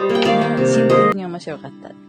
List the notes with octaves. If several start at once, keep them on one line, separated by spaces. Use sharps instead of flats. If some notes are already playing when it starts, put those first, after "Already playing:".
Already playing: G3 C5 D#5
A#3
G5
D#3 D5 F5
A#3
C3
D#3
A#3 C5 D#5